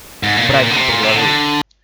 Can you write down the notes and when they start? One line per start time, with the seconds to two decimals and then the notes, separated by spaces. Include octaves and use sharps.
0.23 G#2
0.36 A#2
0.50 A#2
0.63 A#2
0.71 D3
0.76 C3
0.89 A#2
1.03 C3
1.17 D3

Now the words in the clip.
Брайтон предложил.